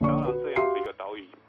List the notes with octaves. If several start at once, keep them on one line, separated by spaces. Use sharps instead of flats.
A#1 A#2 D3 C#5 C#6
F#4 B4
F#4 G4 E5 F5 C6 C7